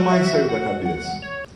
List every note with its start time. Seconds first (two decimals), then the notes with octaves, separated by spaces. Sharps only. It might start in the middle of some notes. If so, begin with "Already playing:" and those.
Already playing: F#4
0.12 E5
0.49 F#5
0.85 F#5
1.22 C#5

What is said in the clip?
mais saiu da cabeça.